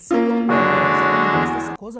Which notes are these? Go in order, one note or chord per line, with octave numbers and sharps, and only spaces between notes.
A#3 C#4 F4
F#1 D3 G#3 D4 F#4
E2